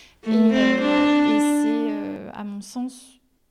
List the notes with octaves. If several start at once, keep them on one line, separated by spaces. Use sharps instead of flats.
A3
C4
D4